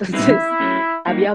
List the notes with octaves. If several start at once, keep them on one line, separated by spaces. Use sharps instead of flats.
G3 C4 D#4 E4 G#4 B4
F#3 A3 C#4
G3 A#3 D#4 F#4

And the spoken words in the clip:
Entonces, había